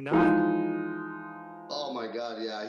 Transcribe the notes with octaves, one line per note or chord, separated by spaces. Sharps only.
E3 F3 G#3 D#4 F4